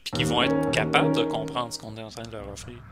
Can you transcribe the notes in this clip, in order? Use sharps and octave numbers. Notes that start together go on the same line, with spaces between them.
D#2
D#3 C#4 A#4
D#2
D#3 C#4 A#4